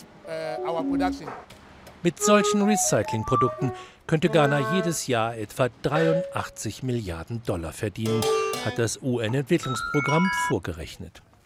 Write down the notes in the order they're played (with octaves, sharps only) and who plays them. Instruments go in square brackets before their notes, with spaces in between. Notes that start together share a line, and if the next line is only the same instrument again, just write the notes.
[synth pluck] D5
F#5
F#4
C#4
C2
[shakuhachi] G#4
G#4
F#5
D#5
A5
D6
D#5
F#4
[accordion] A3
[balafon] C#5
[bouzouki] D3
G4
B3
[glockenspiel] E6
F6
C#7
B5
G#6
B5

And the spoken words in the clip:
Mit solchen Recyclingprodukten könnte Ghana jedes Jahr etwa 83 Milliarden Dollar verdienen, hat das UN-Entwicklungsprogramm vorgerechnet.